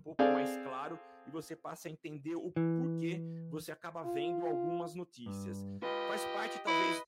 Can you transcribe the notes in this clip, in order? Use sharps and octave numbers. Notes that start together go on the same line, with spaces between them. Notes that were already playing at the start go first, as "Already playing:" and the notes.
C4 G#4 A4 D5 F5
E3
F4
G2
F4 G4 B4 D#5
E4 B4 D#5 B5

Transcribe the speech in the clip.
pouco mais claro e você passa a entender o porquê você acaba vendo algumas notícias. Faz parte, talvez,